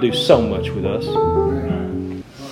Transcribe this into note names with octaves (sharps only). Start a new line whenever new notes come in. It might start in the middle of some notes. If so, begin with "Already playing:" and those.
Already playing: C3
D#3 B4
E2 A#4
F1 A4
C3
A#4
D#3
G#4
A4
E2
G4
F#2 G#4
F#3
F#2